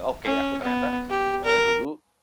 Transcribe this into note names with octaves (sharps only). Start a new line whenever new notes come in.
C#4
B3
G4
A#4